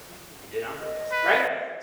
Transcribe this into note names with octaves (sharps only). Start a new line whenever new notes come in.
D#5
B4